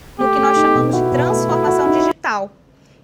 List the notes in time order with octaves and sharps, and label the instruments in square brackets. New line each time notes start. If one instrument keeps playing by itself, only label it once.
[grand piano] A3 [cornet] G4
[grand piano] A3
D#4
B2
[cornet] E4 [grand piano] F#4
[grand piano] B2
A3
F#4
F#4
D#4